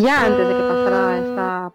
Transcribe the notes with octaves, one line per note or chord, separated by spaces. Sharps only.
B3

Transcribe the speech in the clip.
ya antes de que pasara esta